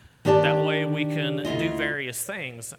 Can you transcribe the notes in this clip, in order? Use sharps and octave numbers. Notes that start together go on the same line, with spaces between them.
D#3 D4 G4 D5 A5
D2 E4 F4 D#5